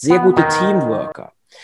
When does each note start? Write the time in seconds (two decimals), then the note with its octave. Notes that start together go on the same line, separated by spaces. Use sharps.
0.10 B3
0.37 D#3